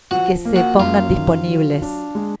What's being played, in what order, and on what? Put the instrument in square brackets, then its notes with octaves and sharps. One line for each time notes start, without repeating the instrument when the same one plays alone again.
[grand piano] F3 [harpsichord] F#4
[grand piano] A#3
[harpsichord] F#4
[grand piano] F#2 [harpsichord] F4
[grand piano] D#3
F#3
D4
G#3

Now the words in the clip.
y que se pongan disponibles